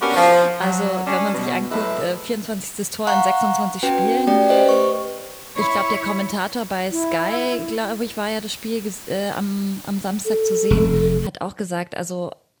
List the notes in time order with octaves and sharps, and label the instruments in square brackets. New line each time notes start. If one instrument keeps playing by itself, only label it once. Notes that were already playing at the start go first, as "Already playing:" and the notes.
[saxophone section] B3 C#4 D4 F#4 G4 A#4
F3
F#3
C#4 D4
B2
A2 F#3 G#3 A3 E4 B4
[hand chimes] F5 F#5 A#5 C#6 F#6
C#4 F#4 B4 G5
A3 C#4 G4 D5 G5
G4 B4 C5 D#5
B4 C#6
[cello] E4 C#5 [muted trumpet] B5 [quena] C#6
[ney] E4
[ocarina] A4
[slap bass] F1